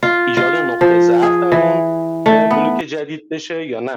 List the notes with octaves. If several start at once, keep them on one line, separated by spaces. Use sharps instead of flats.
F4
F4
F3
G#4
E3
A3
B3